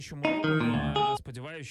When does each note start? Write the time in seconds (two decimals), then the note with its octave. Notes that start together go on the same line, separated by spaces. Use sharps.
0.25 D#4
0.44 D#3
0.61 A#2
0.74 D2
0.96 G#4